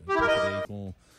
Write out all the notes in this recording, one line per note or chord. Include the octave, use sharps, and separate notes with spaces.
G4
E4
A#4
D#5